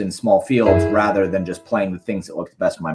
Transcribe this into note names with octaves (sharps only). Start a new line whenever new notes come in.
F#2 E4 G#4